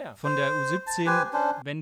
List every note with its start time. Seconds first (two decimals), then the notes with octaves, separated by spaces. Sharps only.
0.25 C5
0.87 A5
1.06 G4 B4 C5 G#5
1.33 C#4 D4 C5